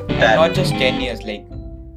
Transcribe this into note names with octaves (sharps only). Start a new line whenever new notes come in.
C2 B2 D3 E3 D4
F#2 B4
F#1 G#2 D3
B4 G5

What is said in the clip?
And not just 10 years, like